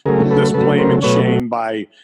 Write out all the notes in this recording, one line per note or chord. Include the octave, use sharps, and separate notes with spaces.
C#3 F#3 A3 G#4 A#4
A4 B4
C#3 F#3 A3 A4 B4
A#4 C5
B2 F#3 A3 B4 C#5